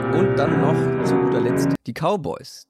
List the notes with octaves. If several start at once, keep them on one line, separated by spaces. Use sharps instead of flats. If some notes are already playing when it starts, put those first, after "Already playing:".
Already playing: C2 A#2 G3 C4
E2 C3 E3 G3 B3
C#2 B2 F#3 A#3
F#1 E2 C#3